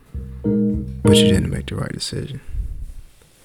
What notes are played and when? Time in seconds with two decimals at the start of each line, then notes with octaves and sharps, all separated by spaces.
0.14 C2
0.44 A#2 G#3 D#4 A#4
0.75 C2
1.04 A#2 G#3 D#4 A#4
1.34 C2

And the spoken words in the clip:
but you didn't make the right decision.